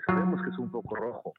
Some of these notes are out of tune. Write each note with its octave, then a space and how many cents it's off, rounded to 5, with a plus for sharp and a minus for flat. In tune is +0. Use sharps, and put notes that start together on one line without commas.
F#3 +0 F4 -10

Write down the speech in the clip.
sabemos que es un poco rojo